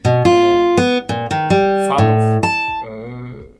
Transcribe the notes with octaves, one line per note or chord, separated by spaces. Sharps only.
B2
F4
B3
A#2
D#3
G3
A2
A5